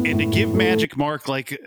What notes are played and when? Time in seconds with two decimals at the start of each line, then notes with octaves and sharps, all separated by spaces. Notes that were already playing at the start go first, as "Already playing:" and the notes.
Already playing: A2 B3
0.12 A2
0.33 A2
0.54 A2 A3